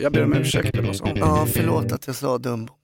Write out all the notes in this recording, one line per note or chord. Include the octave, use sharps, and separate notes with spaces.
A#2 C#3
C3 D#3
A#2 C#3
G#2 C3
G2 A#2
G2
G2
G2
F2 G#2
G2 A#2
G2 A#2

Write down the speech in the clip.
Jag ber om ursäkt eller vad sa hon? Ja, förlåt att jag sa dum.